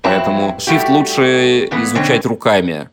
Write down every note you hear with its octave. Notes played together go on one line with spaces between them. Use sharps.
F2 F#3 C4 E4 A5
G3 A3 E4 F#4 G4
A#2 E3 B3
B2 D3 C4 C#4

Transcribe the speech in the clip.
Поэтому шрифт лучше изучать руками.